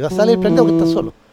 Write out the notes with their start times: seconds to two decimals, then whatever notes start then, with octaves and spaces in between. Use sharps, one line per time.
0.10 F#3
0.48 E3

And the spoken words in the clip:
va a salir del planeta porque está solo.